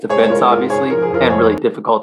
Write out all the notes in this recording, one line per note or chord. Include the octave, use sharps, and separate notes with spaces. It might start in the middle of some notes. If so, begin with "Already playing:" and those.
G#3 G#4 C#5
C#5
G#3 F4 A#4
G#2 F4 A#4
G#2 G#4 C#5
F3 A#4
G#4
F2 F4 A#4
G#3 G#4 C#5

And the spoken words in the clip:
defense, obviously, and really difficult